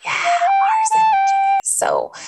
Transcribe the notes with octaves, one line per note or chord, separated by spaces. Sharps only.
F5
F5
G5
A5
A5
G5